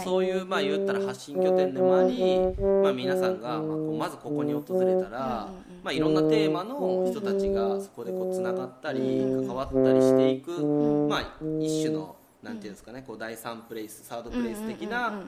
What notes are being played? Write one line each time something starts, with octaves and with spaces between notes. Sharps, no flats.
F#3
G3
F#3
F#3
F#3
G3
F#3
D#3
D3
F#3
D#3
F#3
G3
F#3
C3
C3
D3
D#3